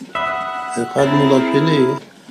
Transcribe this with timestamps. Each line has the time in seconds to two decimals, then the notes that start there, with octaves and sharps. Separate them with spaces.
0.15 E5 F#5 B5 D#6 F#6
0.99 C4 E4 G#4 A#4 A6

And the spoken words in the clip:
אחד מול השני,